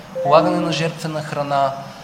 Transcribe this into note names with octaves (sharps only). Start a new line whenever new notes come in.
C5
F5
D#4
C#5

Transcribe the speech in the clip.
полагане на жертвена храна.